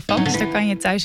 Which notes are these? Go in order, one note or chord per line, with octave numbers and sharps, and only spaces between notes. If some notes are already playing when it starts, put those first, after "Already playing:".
D#4
F#3
D3
E3